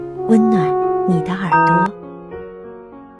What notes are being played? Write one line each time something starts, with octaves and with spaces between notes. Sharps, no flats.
F#4
E3 A#5 D#6 G6